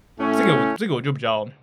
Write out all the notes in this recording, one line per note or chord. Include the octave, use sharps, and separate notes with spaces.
A2 A3 C#4